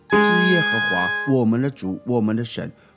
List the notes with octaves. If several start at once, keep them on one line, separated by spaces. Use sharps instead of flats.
G#3 G#5